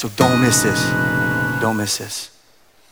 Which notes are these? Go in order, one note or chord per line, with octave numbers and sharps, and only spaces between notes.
F1 A#2 C#3 F3 B4 D#5